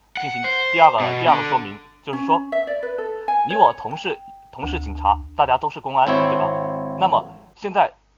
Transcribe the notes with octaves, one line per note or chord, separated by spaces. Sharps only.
F#5
C5
B2
D3
C#4
E5
D5
B4
A4
G#5
C#5
G5
D2
G#1 C4 E4 C#5